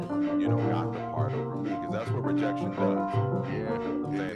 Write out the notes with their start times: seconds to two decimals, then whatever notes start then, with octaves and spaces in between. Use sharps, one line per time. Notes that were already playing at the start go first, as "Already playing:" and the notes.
Already playing: F3
0.10 D4
0.27 D4
0.45 A#2
0.62 C2
0.81 A#3
0.99 F4
1.16 C3
1.35 A#3
1.53 D4
1.71 F4
1.88 F3
2.07 C3
2.24 D4
2.42 F4
2.60 F3
2.77 G2
2.96 F4
3.13 C3
3.31 F3
3.49 D2
3.67 A#3
3.85 D4
4.03 D3